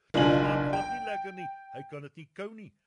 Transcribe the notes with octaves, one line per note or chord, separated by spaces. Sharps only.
F#1 B1 D4 F4 G#5 F#7
G5